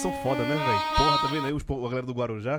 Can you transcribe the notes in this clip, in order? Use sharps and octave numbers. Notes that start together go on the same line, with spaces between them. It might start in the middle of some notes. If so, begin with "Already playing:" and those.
Already playing: C#4
D4
D#4
D#4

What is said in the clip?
são foda, né, velho? Porra, tá vendo aí os, a galera do Guarujá?